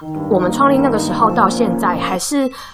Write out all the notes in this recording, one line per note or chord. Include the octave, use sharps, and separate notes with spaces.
D#3
G2
D#4
A#3
D#3
G2
D#4
A#3
F3
A#2
C#4
A#3
F3
A#2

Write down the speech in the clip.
我们创立那个时候到现在，还是